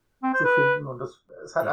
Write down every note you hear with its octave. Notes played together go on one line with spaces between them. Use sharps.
C4
C5
B4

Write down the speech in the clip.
zu finden. Und das, es hat ja.